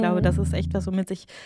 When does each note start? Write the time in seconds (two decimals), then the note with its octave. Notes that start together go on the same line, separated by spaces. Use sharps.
0.21 E2 C#3